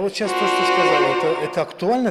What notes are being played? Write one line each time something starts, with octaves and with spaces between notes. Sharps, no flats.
D4 F4 F#4 A#4 C5